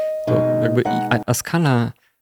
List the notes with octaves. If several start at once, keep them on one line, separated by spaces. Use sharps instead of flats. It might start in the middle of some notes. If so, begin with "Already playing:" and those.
Already playing: D#5
B2 G#3 D#4
B2 G#3 D#4 F#5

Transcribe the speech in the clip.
To jakby, a, a skala